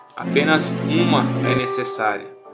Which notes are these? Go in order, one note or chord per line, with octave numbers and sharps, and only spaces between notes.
B2 F3 A3 C4 C#4